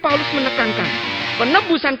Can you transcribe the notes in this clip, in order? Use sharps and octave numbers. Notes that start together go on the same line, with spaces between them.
A#2
A#2
G2
A#2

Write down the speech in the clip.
Paulus menekankan, penebusan